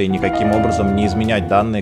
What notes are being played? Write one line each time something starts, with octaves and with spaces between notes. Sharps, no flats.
E3 F#5
F5
E2 D#5
D5
C#3 F5
F#1
F3 F#5
F2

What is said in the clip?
и никаким образом не изменять данные,